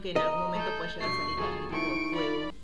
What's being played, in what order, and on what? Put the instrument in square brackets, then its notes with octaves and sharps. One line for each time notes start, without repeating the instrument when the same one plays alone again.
[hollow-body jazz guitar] D#5 [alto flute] A#5
[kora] A3 [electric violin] A4 G6
[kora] G2 B2 A3 [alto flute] C#6 [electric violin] C7
[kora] F#3 F4 [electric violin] G#4 A4
[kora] D#3 F3 A3 [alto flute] E4 [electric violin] C#6 D7
[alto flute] F4 [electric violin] D5 B5